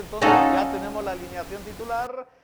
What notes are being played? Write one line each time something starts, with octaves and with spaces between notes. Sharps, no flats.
C#4 D#4 F4 F#4 A4